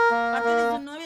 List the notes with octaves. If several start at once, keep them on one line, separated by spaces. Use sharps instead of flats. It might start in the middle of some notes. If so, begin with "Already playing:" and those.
Already playing: A#4
A#3
A#3